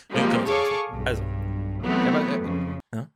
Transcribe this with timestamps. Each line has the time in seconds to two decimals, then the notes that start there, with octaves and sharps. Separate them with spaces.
0.12 F3 G3 G#3 A#3 C4 G4
0.48 G#4 A4 C#5 F5 C#6 D6
0.90 B1 G2
1.83 E3 F#3 A3 B3 C4
2.41 F2 C#3